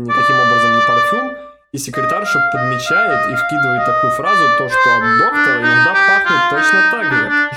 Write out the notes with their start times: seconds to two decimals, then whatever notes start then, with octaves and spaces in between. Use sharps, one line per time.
0.10 D5
1.94 D#5
2.25 F5
2.56 D#5
2.87 F5
3.10 D#5
3.33 F5
3.56 F5
3.79 D#5
4.25 D5
4.71 C5
5.02 A4
5.33 D4
5.63 D#4
5.94 G4
6.25 F4
6.56 D#4
7.02 D#4
7.11 D4
7.29 D4